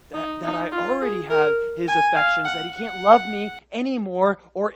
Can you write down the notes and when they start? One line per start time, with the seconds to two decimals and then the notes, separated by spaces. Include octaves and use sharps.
0.14 D#4
0.43 D#4
0.72 F4
1.01 G#4
1.30 A#4
1.88 G#5
2.16 F5
2.45 F#5
2.74 F#5